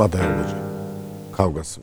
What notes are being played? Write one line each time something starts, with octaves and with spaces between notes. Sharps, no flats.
G#1 G2 G3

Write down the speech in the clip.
aday olacak? Kavgası